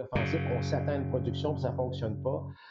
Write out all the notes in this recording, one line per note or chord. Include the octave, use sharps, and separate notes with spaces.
F#2 C#3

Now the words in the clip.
offensif. On s'attend à une production, puis ça fonctionne pas.